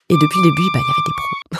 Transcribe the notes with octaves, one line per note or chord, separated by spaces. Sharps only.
D6
D6
D6
C#6